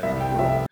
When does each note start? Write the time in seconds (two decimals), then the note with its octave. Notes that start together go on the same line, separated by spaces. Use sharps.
0.03 C2 E5
0.21 G5
0.30 C3 F3 A3
0.39 E5
0.49 E5